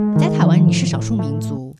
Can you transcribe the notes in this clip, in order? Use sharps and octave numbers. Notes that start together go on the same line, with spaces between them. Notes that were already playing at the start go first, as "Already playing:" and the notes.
Already playing: G#3
D#3
F3
A2
A2
A3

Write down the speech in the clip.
在台湾，你是少数民族？